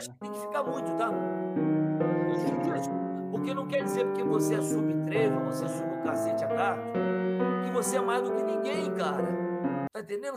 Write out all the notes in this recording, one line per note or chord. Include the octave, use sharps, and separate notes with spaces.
G#3
E3
F#3
D#3
F3
C#3
F#3
D3
G3
D#3
D#3
C3
E3
A2
A#3
F#3
B3
G3
A3
F#3
F3
C#3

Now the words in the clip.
Tem que ficar muito, tá? Com certeza. Porque não quer dizer porque você é sub 3 ou você é sub o cacete a gato, que você é mais do que ninguém, cara. Tá entendendo?